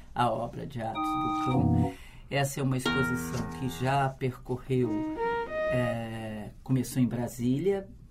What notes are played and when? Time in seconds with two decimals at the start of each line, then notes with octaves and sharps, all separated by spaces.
0.95 D#4 G5 D#6
1.53 F#2 B2 E3 A#3 B3 D#4
2.86 E2 A#4
4.84 D#4
5.19 A#4
5.50 D#5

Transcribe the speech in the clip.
a obra de Atos Bulcão. Essa é uma exposição que já percorreu, é, começou em Brasília,